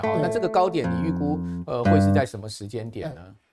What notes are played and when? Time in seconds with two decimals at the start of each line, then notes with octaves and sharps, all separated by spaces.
0.03 A3
0.84 F2
1.85 G2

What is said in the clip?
哈，那这个高点你预估呃会是在什么时间点呢？